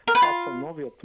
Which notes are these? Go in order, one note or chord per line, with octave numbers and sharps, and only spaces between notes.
A#4
B4
F4